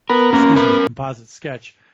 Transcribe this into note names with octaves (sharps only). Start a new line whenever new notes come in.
B3 A#4
A#3 C#4
B3 A#4